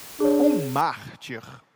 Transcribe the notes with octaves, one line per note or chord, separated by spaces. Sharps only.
D4 G#4 C#5